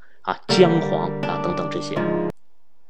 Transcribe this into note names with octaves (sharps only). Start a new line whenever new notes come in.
D3 G3 A#3
D4
G#2 F3 G#3